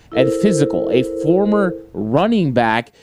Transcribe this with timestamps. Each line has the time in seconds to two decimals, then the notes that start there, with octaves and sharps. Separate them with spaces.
0.12 E4 A4 A#4 C5